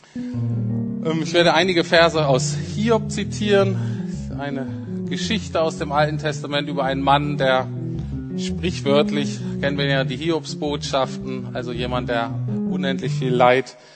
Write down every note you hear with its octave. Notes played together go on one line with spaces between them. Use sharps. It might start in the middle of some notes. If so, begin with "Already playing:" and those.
B3
A#2
G3
A#3
C3
F3
E3
C2
C3
F3
D#2
D3
F3
F#2
D3
G#3
E2
B2
A#3
A#2
G3
F3
C#2
C3
B3
A2
F#3
F3
F2
C#3
F#3
D#2
D3
A3
C3
E3
F3
D2
D3
F#3
C2
B2
E3
C#2
C3
F#3
E2
B2
G#3
C2
B2
F#3
D#2
D3
F3
D2
C#3
F3
D#2
C#3
G3
C2
B2
E3
C#2
C3
C4
B2
G#3
F#3
G2
D3
E3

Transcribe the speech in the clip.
Ähm, ich werde einige Verse aus Hiob zitieren. Eine Geschichte aus dem Alten Testament über einen Mann, der Sprichwörtlich kennen wir ja die Hiobsbotschaften, also jemand, der unendlich viel Leid